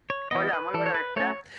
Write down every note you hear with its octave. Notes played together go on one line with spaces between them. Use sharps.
C#5
E3 B3 D#5
B4
E3 A4
C#5
B4
A3 C#4 C#5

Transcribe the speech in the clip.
Hola, molt bona vesprà.